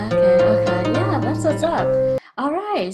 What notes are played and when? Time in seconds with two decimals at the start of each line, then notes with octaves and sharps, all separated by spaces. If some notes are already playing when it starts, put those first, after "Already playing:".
Already playing: A2
0.11 F3
0.39 A2 F4
0.66 A2 F4
0.85 D#4
0.94 A2 F4
1.22 G3
1.50 G3
1.78 C3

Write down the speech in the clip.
Okay, okay. Yeah, that's what's up. All right.